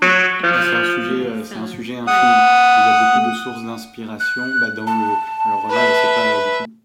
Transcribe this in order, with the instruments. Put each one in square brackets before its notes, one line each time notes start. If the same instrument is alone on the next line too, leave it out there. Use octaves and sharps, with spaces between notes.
[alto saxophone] F#3
F3
[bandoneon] F#5 D#6
[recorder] F#6
A5
[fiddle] B4 E5